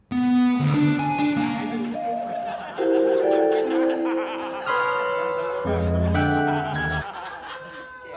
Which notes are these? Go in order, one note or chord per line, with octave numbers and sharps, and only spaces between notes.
B3
D2
D4
G#5
D4
A#3
F5
E4 F#4 G4 A#4 C5
A4 D5 G5
C4 E4 C5
B4 C#5 B5 C6 D#6 F6
F2 G#3
D3 E5 F#5 G5 F#6
D#2 G#6